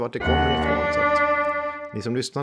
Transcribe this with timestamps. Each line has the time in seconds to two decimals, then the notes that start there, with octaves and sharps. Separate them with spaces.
0.21 D#2 F#5
0.66 D4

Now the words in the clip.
vart det kommer ifrån. Så att ni som lyssnar